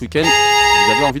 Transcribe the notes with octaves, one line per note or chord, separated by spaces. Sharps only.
G#4 A#5